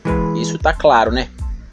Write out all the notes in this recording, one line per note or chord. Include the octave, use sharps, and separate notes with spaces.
E3 G#3 B4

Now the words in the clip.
isso está claro, né?